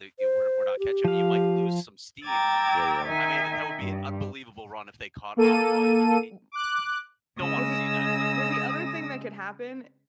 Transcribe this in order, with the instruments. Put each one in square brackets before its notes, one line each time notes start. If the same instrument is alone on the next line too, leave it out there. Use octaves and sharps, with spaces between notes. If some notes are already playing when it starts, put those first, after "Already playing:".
[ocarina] C5
G4
[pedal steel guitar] F3 F5
[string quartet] G5 A#5 D6 E6 G#6 A6
D#3 D#4 E5 G#5
G2
[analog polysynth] A#3 A4 D#7
D6 F#6
[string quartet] C#3 G#3 D#6 E6 A#6